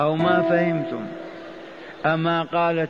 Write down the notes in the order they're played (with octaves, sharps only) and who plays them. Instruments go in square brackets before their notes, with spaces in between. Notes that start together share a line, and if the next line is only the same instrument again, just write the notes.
[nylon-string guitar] E4 F#4